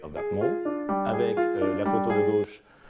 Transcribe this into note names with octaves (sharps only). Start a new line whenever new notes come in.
G#4
F4
D4
G3
G#4
F4
D4
G3
G#4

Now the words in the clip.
of that mole. Avec euh, la photo de gauche,